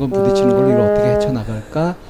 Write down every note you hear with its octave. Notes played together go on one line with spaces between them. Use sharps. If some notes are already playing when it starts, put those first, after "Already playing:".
G3
G#3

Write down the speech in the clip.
건 부딪히는 걸로 이걸 어떻게 헤쳐나갈까